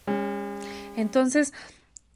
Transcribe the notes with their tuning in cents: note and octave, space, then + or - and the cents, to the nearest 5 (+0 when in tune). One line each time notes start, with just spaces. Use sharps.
G#3 -45 C#4 +0